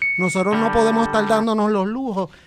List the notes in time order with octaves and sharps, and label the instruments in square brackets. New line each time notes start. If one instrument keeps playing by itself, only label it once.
[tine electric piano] C#7
[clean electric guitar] D3 G3